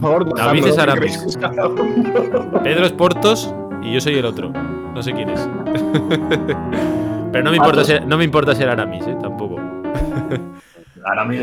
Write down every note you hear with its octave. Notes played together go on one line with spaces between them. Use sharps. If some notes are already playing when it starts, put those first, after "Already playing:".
F3 A#4
A2
A2 A#4
F3
G2
G3
G2
E3
F#3
B2
B2
F#3
F#3 G#4
B2
B2 G4
F#3
G2 F#4
F3
F4
G2 E4
D3
F#3
A#2
A#2 D4
F#3
G2 D4
G3
G2 C#4
E3
F2
F#3
F2
C#3
E2 C#4
F#3
E2
C#3
G3 D4
B2 D4
B2 C#4
G3
G2 D#4
G3
G2
D#3
E2
G3
E2
B2
D4
F3 D#4
A2
A2
F3
G#2 D#4
G3
G#2
E3
E2
F#3
E2
B2
A2 E4
G3
A2 E4
E3
F3 D4
A#2
A#2
F3
F#2 C#4
F#3
F#2 D4
D#3
F#2 C#4
F3